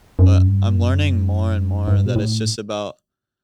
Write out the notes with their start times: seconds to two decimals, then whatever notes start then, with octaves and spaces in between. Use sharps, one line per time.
0.19 F#2
0.47 G2
0.75 F#2
1.88 G2
2.06 B2
2.16 A2